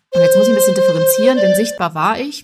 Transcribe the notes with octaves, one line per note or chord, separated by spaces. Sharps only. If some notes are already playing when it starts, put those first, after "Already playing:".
C5
D5